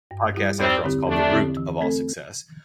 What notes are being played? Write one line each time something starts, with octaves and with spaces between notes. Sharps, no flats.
G2
G3 E4 G4
E2 G3 C4
D3 C4 E4 G4
E2 A3 D4
D3 C4 E4 G4
E3
A3 C4 A4